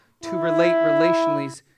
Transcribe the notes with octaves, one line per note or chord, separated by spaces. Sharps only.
E4